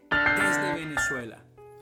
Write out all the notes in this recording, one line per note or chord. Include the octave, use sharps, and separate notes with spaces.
D3 F6 A6
G6 C7
F6 A6
F6 A6